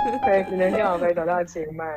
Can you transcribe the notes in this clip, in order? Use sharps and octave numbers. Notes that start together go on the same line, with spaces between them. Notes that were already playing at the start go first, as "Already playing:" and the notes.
Already playing: G#5
G5
E5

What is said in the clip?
对，只能先往北走到清迈。